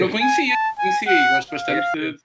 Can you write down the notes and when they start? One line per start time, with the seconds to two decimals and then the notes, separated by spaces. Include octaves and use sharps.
0.21 G#5
0.49 A5
0.78 G#5
1.07 F#5
1.51 F5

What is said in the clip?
Não conhecia, conhecia e gosto bastante esta, de.